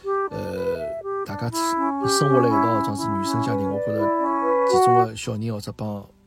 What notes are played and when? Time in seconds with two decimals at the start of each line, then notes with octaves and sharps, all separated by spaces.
0.04 G4
0.29 D4
0.54 B4
0.78 E5
1.02 G4
1.27 D4
1.51 E4
1.75 C#4
2.00 G4
2.24 C#4
2.49 E4
2.73 C#4
2.97 E4
3.22 C#4
3.47 B4
3.70 D5
3.95 E4
4.19 C#4
4.43 B4
4.68 F#4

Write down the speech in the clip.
呃，大家生活辣一道，算是原生家庭，我觉着其中的小人或者帮